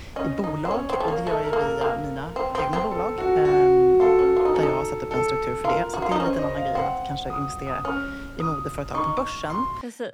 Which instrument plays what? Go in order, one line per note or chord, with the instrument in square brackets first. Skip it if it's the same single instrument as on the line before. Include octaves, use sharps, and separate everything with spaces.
[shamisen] C#4 [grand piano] D#5
[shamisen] D#4
C4
[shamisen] C#4 [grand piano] C#5
[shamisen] C4
A3
A#3
[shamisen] A3 [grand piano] A4
[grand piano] A#4
[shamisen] A#3
[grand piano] A#4
[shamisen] A#3
C4
C4
C4
[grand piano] A4
F#4
F#4
[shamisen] F4 [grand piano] A4
[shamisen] C#4
F4
D#4
[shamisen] C#4 [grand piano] A4
[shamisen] D#4
[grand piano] A4
[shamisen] F4 [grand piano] A#4
[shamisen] F#4
F4
D#4
[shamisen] C#4 [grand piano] C5
[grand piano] D#5
F5
[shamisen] C4 [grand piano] F#5
[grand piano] D#6
D#6
[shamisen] C#4 [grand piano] F6
[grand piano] D#6
[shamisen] D#4 [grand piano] C#6
[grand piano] C6